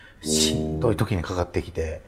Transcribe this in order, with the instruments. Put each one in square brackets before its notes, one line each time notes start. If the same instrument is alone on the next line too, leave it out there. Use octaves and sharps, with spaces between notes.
[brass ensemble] D#2